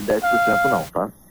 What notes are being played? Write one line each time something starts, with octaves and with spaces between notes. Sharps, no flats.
F5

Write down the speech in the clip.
10% não, tá?